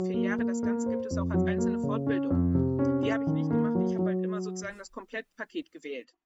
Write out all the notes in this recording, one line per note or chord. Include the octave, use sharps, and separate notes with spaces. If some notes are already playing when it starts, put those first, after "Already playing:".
Already playing: F#3
A#3
A#3
A#3
C5
F2
F#3
A#3
C#3
C#4
F2
C3
C#4
C#4
D#3
A#3
F#3
F#3